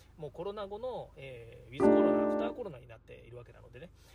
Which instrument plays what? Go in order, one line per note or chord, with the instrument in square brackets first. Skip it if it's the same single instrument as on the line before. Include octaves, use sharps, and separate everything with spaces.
[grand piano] A3 D4 D#4 F4 G4